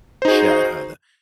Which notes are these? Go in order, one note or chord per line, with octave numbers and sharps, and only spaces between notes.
D#4 F#4 G#4 C5